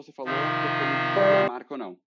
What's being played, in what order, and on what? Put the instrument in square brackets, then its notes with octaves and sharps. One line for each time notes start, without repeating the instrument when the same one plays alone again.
[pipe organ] C3 D#3 F3
[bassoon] G3